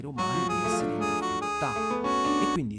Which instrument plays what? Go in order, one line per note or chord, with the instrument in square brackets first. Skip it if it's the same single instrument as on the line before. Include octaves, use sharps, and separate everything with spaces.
[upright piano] F#3 [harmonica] F#4
[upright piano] F3
[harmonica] G#4
[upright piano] A3
F4
D4
[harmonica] G#4
F#4
G#4
[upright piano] A3
B3
[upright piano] C#4 [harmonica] F#4
[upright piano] D4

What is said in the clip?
romani di essere in difficoltà e quindi